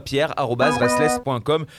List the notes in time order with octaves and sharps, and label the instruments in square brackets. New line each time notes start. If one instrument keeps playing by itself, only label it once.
[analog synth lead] B3 [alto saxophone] G#5
[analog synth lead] B3 [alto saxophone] D#5